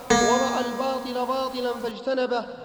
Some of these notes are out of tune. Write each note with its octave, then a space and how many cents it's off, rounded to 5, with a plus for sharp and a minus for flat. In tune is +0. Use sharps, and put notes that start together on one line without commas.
A#3 +30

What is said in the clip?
ورأى الباطل باطلا فاجتنبه.